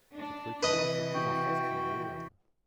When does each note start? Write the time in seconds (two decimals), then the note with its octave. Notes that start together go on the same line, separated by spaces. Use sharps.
0.14 D4
0.63 C3 E3 B4 D#5
1.14 F#4 G5